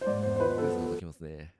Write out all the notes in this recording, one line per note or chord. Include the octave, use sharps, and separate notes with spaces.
C5
G#2 D5
B3 C5
C5
F3 B4
B3 A4
F3